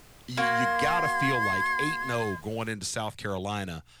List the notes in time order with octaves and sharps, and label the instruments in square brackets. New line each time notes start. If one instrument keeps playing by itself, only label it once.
[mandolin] A#3 F#4 [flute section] C6 G#6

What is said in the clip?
you, you got to feel like 8 0 going into South Carolina